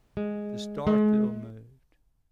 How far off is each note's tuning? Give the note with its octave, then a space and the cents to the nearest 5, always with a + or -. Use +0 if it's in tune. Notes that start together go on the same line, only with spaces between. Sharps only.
G#3 +0
G#3 +35